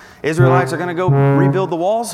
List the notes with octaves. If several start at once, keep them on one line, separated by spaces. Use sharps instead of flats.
C3
C#3